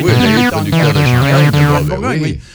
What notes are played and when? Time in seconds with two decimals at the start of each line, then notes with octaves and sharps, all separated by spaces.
0.08 A2
0.14 B2
0.20 B3
0.26 A3
0.37 B3
0.72 E3
0.83 D3
0.95 D3
1.06 B2
1.22 C#3
1.37 D3
1.53 D3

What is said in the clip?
Ben oui, vous avez producteur de champagne Ouais, de ben Bourgogne, oui.